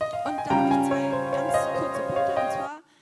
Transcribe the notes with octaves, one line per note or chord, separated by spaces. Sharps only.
D#5
F5
G5
G#5
C#3 G3 C#4 F4 G5 A#5
F5 G#5
C#5
C5
C#5
F5
C5 D#5
C5
C#5
C#5 F5
D#5 G5